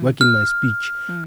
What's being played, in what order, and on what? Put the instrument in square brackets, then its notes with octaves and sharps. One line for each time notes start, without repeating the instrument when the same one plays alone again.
[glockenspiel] F6